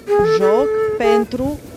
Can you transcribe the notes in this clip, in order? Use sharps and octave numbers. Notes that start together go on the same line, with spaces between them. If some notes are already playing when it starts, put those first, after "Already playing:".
G#4
A4
A4
G#4